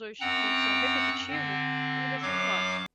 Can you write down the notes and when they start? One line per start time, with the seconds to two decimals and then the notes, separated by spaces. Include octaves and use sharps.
0.21 F#2 C4 F#5 G5 A#5 F#6
1.29 D3 C4
2.22 F#2 F#3 C#5 F5 D6